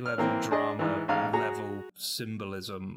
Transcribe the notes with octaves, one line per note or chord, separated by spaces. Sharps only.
F6
E3 A#3 C4
D4 G#4 D#5
G#2 E3
A1 G#2 F5
F#4 G#4 A#5